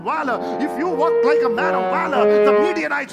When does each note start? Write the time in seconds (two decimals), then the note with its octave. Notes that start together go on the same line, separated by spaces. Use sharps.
0.25 F2
0.90 A#4
1.57 F#3
2.14 G#3